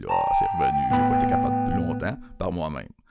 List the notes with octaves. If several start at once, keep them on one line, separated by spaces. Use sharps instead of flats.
G5 A5 A#5
A2 B3 B5